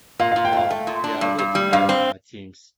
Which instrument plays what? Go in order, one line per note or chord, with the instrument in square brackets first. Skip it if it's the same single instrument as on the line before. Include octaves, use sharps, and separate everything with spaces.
[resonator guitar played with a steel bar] A#2 [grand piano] F5
[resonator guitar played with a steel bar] A#2 [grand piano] F5
[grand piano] G5
[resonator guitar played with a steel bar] A3 [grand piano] F5
[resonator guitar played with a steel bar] A3
A#2
D4
G2
G2
G3
[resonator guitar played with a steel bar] G2 [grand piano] F5
[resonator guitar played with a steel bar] C4